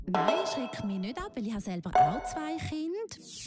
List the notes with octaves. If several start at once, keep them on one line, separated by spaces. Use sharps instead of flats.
D3
E5
F#5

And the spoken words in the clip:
Nein, ich schrecke mich nicht ab, weil ich habe selber auch zwei Kinder.